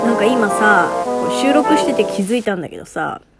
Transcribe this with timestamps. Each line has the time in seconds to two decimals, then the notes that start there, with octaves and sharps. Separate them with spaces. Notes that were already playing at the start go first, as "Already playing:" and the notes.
Already playing: D#2 C#3 F3 G#3
0.45 C2 A#2 F3 A#3 G4
1.04 B2 G#3 B3
1.61 D2 C3 E3 G3 A4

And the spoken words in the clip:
なんか今さ、これ収録してて気づいたんだけどさ、